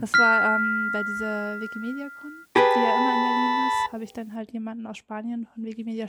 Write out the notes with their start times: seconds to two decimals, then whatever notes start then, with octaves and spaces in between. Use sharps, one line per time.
0.14 F6 B6
2.56 G4 G#4 B4 A5 B5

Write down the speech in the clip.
Das war ähm, bei dieser Wikimedia-Con, die ja immer in Berlin ist, habe ich dann halt jemanden aus Spanien, von Wikimedia